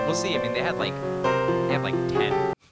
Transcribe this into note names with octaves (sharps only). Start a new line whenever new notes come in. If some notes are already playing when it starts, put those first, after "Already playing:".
Already playing: A2 C5 D5
F3
B2 C5 D5
F#3
C#3
F#3
C3 A#4 C5
F3
C3
F3
C#3 F#4 G#4
G4 A4
F#3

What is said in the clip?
We'll see. I mean, they had like they have like ten.